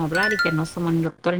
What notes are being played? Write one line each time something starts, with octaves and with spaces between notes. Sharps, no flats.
F#6
A6
B6
F6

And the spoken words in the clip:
a hablar y que no somos ni doctores,